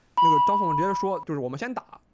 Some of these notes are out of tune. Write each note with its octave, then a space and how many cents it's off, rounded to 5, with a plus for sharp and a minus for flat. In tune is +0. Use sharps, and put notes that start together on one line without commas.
B5 -15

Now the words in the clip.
那个张颂文直接说就是我们先打，